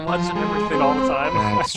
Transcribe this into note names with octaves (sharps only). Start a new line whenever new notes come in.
F3
G#3
C4
B4